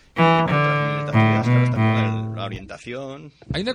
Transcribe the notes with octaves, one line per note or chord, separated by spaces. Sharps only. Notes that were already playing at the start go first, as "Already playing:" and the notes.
E3
D3
A2
B2
A2